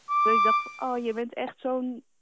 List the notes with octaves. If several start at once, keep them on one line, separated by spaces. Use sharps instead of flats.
D6